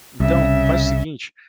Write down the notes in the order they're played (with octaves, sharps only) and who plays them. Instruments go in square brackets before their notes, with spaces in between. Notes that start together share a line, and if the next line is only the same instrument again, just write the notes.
[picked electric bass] C2 [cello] C#3 E5